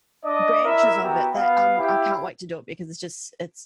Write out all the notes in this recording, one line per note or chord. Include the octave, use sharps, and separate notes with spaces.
D4 D5 D#5
E4 A#4 E5
B3 F#4 G4 A#5
B3 F5
E4 G4